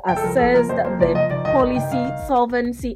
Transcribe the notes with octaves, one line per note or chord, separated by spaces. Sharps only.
F2 G5
A4
F3 A#4
A#3 A4
F3 A#4
F2 C5
A#3 C5
F3 D5
F3 D#5
D#3 D5
D#3 D#5
G2
D#3 G5
D#3 F5
D#3